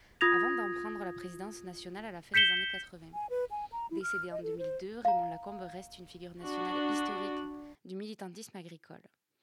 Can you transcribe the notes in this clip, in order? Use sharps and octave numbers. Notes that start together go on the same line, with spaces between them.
F4 D#6 G#6 A#6 F7
G6 B6 C#7 E7 G7
G#5
B4
G#5
A#5
E4
F6
D#5
A4
C5
F5 A#5
D4 F#4